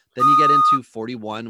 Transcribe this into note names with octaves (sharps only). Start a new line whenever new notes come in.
D#6